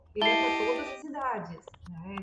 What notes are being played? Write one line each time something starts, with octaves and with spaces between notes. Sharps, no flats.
E4 G4 D#5 A5 C7 G7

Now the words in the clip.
ele é para todas as idades, né?